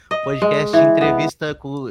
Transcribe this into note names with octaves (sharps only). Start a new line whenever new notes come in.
D#5
G#3
E3
B3